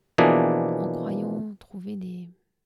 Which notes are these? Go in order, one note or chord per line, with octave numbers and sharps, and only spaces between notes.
B2 E3 F3 A#3 D4 G#4